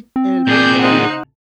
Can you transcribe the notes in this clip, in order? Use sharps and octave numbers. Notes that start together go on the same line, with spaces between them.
C4
A#2 G#4 D5 G6
D#4 C5 F#5